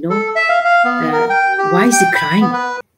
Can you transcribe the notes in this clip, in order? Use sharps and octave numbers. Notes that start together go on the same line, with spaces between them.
A4
E5
F5
F5
B3
A#4
G5
G4
G5
B5
B3
B4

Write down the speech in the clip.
know, uh, why is he crying?